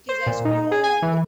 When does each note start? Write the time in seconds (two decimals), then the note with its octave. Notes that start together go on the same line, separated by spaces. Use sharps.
0.09 C5
0.26 A#2
0.45 D#4
0.71 G#4
0.83 G#5
1.02 E3